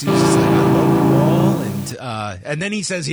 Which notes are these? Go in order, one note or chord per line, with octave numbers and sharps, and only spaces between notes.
C#3 E3 G3